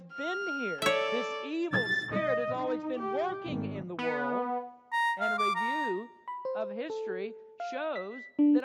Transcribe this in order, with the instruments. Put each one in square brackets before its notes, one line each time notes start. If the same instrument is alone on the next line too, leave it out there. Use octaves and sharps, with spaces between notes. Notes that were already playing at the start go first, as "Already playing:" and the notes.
[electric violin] F6
[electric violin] A4 D5 [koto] C#5 E5
[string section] A6
D#5
D#4
G4
G#1
[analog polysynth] B3
[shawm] A#5
F5
D6
A#5
[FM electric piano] B5
C5
A4
F5
B6
D4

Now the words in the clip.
been here. This evil spirit has always been working in the world. And a review of history shows that